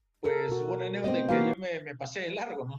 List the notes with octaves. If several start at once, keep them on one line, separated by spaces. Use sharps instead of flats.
A4 A#4
B2 F#4
A3 B3 C4 C5 D#5
E3 A#3 D#4 F#4 F5